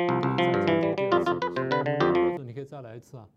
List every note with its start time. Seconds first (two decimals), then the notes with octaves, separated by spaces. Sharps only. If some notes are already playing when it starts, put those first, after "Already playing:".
Already playing: F3
0.09 C2
0.23 C2
0.38 F3
0.54 G2
0.68 E3
0.83 G3
0.98 G3
1.12 F2 F4
1.26 F2 F4
1.42 F2 B4
1.56 C3 C5
1.71 D3 B4
1.86 D3
2.00 F2 G4
2.15 F3